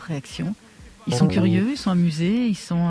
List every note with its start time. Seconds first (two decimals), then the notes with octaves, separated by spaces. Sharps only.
1.12 B2
1.20 D#3
1.29 F#2
1.37 A2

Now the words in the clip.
réaction? Ils sont curieux, ils sont amusés, ils sont...